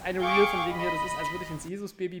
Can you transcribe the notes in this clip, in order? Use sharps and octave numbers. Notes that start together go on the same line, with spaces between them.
G#4 F5 G5 C#6 D6
D#5 B5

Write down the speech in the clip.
eine Reel von wegen hier, das ist, als würde ich ins Jesus-Baby